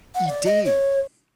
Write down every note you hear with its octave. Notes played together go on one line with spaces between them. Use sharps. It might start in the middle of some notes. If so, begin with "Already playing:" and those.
F#5
D5
D#5
C#5